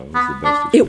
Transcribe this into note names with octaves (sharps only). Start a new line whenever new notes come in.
B3
D4